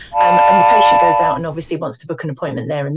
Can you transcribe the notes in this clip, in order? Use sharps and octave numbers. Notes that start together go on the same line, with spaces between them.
D5 F5 A5 B5